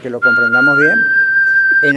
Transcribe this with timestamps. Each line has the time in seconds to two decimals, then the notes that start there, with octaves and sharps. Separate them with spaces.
0.23 F6
0.52 F6
0.82 G6